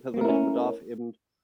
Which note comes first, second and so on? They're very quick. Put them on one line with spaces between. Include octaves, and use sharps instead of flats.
A#3 A3 A#4 E4 C#4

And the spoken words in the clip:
persönlichen Bedarf eben